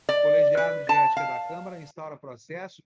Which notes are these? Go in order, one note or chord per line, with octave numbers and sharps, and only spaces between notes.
D5
B4
A5
F5